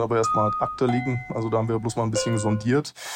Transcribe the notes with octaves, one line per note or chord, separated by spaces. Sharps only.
D#6
F#5
C5